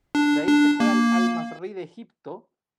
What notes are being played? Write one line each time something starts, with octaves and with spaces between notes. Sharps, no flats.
D4
D4
A#3